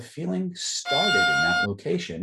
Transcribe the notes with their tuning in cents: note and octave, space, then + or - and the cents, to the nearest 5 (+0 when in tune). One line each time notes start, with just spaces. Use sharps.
F5 +30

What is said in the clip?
feeling started in that location